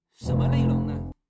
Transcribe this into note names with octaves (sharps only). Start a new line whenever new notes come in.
F1